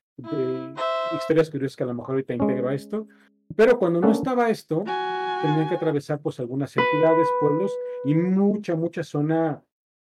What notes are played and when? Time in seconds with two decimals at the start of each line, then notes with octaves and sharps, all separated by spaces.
0.25 E4
0.76 C5 E5
2.40 G#3 C#4
4.02 A#3 C#4 D4 A4 F#5
4.87 F#4 G#5
6.78 B4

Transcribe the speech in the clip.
de historias curiosas que a lo mejor ahorita integro a esto, pero cuando no estaba esto, tenían que atravesar pues algunas entidades, pueblos y mucha, mucha zona